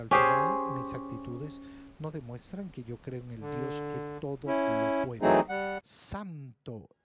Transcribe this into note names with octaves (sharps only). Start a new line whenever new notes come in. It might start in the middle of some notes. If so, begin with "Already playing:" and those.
C#4 G4 G#4 C5
D3
C#4 E4
E3 F#3 A3 C4 D#4 G#4
G3 F#5